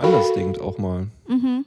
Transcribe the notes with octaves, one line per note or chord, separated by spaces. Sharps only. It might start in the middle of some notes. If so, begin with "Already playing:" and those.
F#4 A4 A#4 F5 G5 B5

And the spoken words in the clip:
anders denkt auch mal.